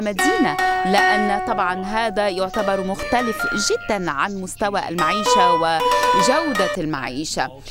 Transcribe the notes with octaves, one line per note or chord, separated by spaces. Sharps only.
F#4
F#4
F#4
D#5
D5
D5
D#5
F5
D#5
B4
B4
D5
B4
D5
D#5
D5